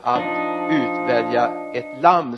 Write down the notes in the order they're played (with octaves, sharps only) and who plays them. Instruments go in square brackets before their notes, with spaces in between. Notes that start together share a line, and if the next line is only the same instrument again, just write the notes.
[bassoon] F3 [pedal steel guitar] D4 D#4